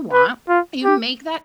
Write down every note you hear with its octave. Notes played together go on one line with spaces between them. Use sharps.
B4
F4
G4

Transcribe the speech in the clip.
want. You make that